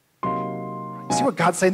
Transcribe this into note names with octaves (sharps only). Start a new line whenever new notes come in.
C3 F#3 A#3 D#4 C6
C3 F#3 A#3 D#4 G#5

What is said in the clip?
You see what God's saying?